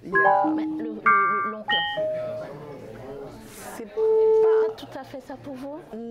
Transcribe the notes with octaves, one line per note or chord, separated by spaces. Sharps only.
G4 C6 G#6
D5 G5 G#5 B5
D#4
D6 F6 G6 C7 C#7
G#5 A#6 F#7 G7
D#5
A4